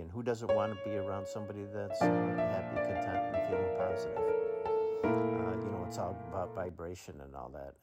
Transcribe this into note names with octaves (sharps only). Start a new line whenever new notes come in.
C#5
E5
A#2 F3 A#3 D4 D5
E5
D5
F5
F5
E5
A#4
C#5
A#4
A4
A#4
A4
A#2 A3 E4 A#4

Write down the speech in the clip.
And who doesn't want to be around somebody that's uh, happy, content, and feeling positive? Uh, you know, it's all about vibration and all that.